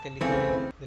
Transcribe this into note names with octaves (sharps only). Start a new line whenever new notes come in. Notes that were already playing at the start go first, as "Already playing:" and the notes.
Already playing: A5
C#3 E3 A3 C4